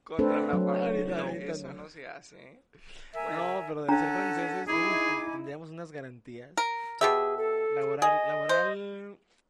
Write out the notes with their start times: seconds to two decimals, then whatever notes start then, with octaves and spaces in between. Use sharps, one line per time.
0.19 A3 C4 D4 A4 B4 C5
0.53 F#3
3.14 A#4 E5 G#5
3.89 C#4 D4 A4 F#5 A#5
4.67 D#4 E4 G#4 G#5 D6 G#6
6.57 A#4
7.01 B2 G4 G#4 E5
7.38 A4
8.02 G#4 D#5
8.49 C5